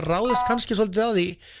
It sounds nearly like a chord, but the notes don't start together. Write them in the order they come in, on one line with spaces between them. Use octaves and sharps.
D#6 B5 F#5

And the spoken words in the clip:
að ráðist kannski svolítið á því